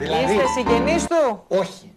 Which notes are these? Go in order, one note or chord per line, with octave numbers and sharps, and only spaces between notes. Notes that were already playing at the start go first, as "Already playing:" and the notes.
Already playing: D#2 F#3
G5 A5
C6
A5 B5
C#2 C#3 F3 A3 D4 A#5 C6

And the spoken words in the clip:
Είστε συγγενής του; Όχι.